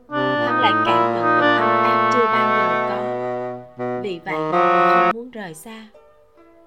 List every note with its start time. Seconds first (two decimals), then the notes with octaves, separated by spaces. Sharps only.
0.12 C3 D4
0.36 A#2
0.49 D#4
0.61 A2
0.85 A#2 E4
1.22 D#4
1.41 D4
1.59 A3
2.32 B2
3.78 B2
4.28 D#3
4.52 F3 F#3